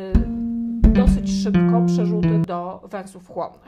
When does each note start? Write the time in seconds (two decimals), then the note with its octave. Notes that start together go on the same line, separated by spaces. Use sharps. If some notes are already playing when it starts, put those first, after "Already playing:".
0.15 A#3
0.84 A3
0.95 G3
1.07 G3
1.54 F3
2.23 E3